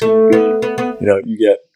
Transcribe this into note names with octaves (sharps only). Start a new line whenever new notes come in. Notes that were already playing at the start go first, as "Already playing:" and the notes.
A3
B3
B3
B3